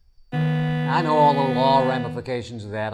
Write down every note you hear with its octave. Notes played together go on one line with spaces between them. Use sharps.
D#3 B3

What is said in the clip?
I know all the law ramifications of that.